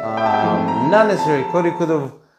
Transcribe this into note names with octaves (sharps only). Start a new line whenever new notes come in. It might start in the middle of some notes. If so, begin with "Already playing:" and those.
Already playing: D5 E5
G5
A5
G5
F2 E3 A3
A#5
A5
A5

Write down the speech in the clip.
Um, not necessarily. Cody could have